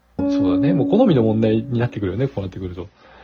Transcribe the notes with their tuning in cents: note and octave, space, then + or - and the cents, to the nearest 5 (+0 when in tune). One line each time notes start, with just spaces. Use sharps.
C#4 +25